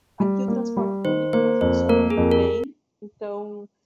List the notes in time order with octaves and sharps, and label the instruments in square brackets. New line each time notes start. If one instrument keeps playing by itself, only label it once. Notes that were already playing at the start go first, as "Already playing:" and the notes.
[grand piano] G3
A#3
G3
[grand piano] D#3 [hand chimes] C5
[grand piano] A#3 [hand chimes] C5
[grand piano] F2 [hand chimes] C5
[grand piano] A#3 [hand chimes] A#4
[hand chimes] G#4
[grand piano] F2
[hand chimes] A#4